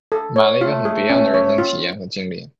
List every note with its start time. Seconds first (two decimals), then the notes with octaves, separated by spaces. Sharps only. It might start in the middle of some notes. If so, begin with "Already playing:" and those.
0.12 A4
0.36 C#5
0.61 A3 F4
0.85 G#4
1.10 C#4
1.34 C#5
1.58 F4